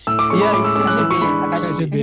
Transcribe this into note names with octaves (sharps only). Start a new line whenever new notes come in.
A2 E6
D6
G#3 C#4 C#6
B5
A2 D6
E6
G#3 C#4 E6
F#6
E3 E6
C#6
G#3 D4 B5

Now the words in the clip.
E aí, KGB, a KGB. KGB.